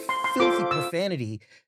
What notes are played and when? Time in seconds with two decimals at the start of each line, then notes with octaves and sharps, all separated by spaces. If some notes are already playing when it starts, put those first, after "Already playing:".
Already playing: E4 A4 C5
0.09 C6
0.24 C6
0.40 F4 A4 C5 D6
0.71 E6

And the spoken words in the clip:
filthy profanity